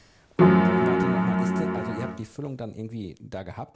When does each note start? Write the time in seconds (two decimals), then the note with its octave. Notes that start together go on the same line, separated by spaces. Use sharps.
0.39 F#2 A2 F3 F#3